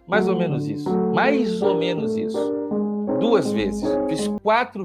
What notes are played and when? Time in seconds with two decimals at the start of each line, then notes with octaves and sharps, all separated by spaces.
0.13 F#3 A3
0.49 D3
0.86 F#3 A3
1.23 A3
1.61 D4 G4 A#4
1.97 A3
2.34 D4 G4 A#4
2.71 G#3
3.07 C4 D#4 G#4 C#5
3.45 G#3
3.82 C4 D#4 G#4 C#5
4.19 G#3